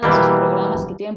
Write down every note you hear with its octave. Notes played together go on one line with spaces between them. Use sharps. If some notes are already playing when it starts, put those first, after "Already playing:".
B2 E3 G3 A#3